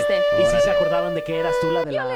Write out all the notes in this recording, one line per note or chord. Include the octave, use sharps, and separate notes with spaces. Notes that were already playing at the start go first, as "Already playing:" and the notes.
Already playing: D5
B4